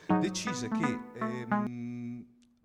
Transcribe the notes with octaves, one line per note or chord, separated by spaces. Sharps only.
G#2 F#3 D#4
B3
A3
B3
A3
G#3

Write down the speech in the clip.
decise che ehm,